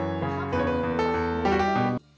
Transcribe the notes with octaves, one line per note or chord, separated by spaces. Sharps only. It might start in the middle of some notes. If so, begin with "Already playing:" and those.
Already playing: F#2 E3 C#5
C#3
E2 B4
C#5
B4
E2
A4
E2
G3 G4
F#4
G4
B2